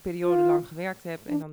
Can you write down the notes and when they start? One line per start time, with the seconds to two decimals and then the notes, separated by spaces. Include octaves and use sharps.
0.21 F4
1.27 D4